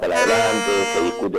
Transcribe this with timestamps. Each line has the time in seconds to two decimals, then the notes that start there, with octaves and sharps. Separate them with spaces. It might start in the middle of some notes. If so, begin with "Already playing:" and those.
0.15 B3
0.26 A#3